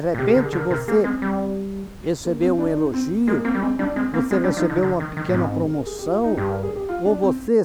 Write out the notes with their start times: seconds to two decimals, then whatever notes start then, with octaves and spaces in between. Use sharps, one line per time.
0.14 A#2
0.18 C3 G4
0.31 A#4
0.36 D3
0.45 G#4
0.53 D3
0.58 A#4
0.70 C3 A#4
0.87 A#3 G#4
1.04 G#3 C4
1.22 G3
2.25 A#3
2.42 C4
2.59 D4
2.76 D#4
2.94 C4
3.27 G#3 A#3
3.45 A#3 C4
3.54 G3
3.62 G#3 C4
3.79 G3 D4
3.96 G#3 C4
4.14 A#3 C4
4.30 G#3 C4
4.44 G3 D4
4.57 F3 D#4
4.69 D3 D#4
4.83 D3
5.00 D#3
5.17 D#3
5.29 A#2
5.34 G#2 C4
5.51 C4
5.69 A#4
5.86 G#4
5.99 G4
6.11 F4
6.24 D#4
6.37 G2 G4
6.50 A#4
6.63 G#4
6.75 G4
6.89 F4
7.06 D4
7.23 C4